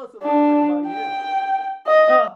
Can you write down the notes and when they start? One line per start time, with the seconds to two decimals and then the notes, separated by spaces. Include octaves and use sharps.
0.23 D4
0.87 G5
1.87 D#5